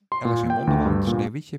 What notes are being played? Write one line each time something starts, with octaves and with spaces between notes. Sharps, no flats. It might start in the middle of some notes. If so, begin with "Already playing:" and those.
C6
A#2
G5
D2
G2
A#2